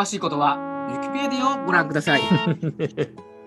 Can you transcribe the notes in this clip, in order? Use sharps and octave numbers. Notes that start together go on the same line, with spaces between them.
C#4
A3 A#4